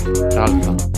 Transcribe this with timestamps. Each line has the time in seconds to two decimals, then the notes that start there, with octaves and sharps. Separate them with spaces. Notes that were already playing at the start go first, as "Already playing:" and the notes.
0.05 C#4 F#4 A#4
0.19 D#5
0.46 F2 C#4
0.61 F3